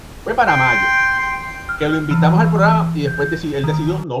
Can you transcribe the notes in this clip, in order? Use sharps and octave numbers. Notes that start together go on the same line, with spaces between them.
G5 C6
F6
E3
G6
D#3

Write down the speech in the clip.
fue para mayo, que lo invitamos al programa y después él decidió no